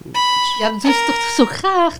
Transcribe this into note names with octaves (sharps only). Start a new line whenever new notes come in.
B5
A#4